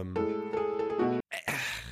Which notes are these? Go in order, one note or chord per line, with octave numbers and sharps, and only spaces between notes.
A2 G#3 A4
A4
G#4
A4
G#4
B2 A3 F#4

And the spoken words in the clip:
Ähm, äh,